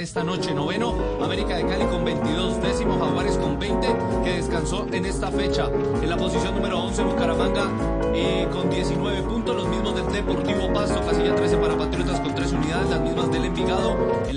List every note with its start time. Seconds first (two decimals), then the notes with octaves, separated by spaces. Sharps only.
0.16 G2 A#4
0.37 D#3 F#3
0.57 G2
0.77 D#3 F#3
0.99 G#2 B4
1.19 F3 A#3 C#4
1.40 G#2
1.60 F3 A#3 C#4
1.81 A#2 C5
2.01 F#3 A3
2.22 A#2
2.43 F#3 A3
2.63 E2 B4
2.84 C#3 F#3 A#3
3.05 E2
3.25 C#3 F#3 A#3
3.46 A#2
3.66 F#3 A3 C4
3.87 A#2 A#4
4.09 F#3 A3 C4
4.29 C3
4.49 F3 A#3
4.70 C3
4.90 F3 A#3
5.11 C#3
5.32 F3 G#3 C#4
5.52 C#3 A4
5.73 F3 G#3 C#4
5.94 A#2
6.15 F#3 A3 D4
6.35 A#2 A#4
6.55 F#3 A3 D4
6.77 A#2
6.98 G3 A#3 C#4
7.18 A#2 B4
7.39 G3 A#3 C#4
7.59 A2
7.79 E3 A3 C#4
8.00 A2 B4
8.21 E3 A3 C#4
8.42 C#3
8.62 F#3 A#3 D4
8.83 C#3 D5
9.04 F#3 A#3 D4
9.25 A2
9.45 F#3 B3
9.66 A2
9.86 F#3 B3
10.07 F#2
10.27 D3 F3 A#3 C#4
10.48 F#2 D#5
10.69 D3 F3 A#3 C#4
10.90 G#2
11.10 E3 G#3 C4
11.30 G#2 D#5
11.51 E3 G#3 C4
11.72 F2
11.93 C#3 F3
12.13 F2 F5
12.34 C#3 F3
12.55 E2
12.75 C3 E3 G3 A#3
12.95 E2 E5
13.16 C3 E3 G3 A#3
13.37 E2
13.58 B2 F#3 A3
13.78 E2 D5
13.89 C5
13.98 B2 F#3 A3 A#4
14.09 A#4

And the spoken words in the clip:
esta noche. Noveno, América de Cali con 22. Décimo, Jaguares con 20, que descansó en esta fecha. En la posición número 11, Bucaramanga eh, con 19 puntos, los mismos del Deportivo Pasto. Casilla 13 para Patriotas con 13 unidades, las mismas del Envigado. En